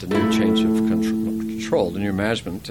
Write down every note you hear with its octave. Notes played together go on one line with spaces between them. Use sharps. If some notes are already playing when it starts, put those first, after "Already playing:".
A3 E4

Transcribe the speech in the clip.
the new change of control, the new management